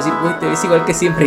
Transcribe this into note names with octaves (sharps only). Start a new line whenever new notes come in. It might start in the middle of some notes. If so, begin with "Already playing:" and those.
Already playing: G#3 B3 E4
E5
F#5
B3 D#4 F#4 E5
A3 D#4 F#4 C#5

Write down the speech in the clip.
a decir, güey, te ves igual que siempre.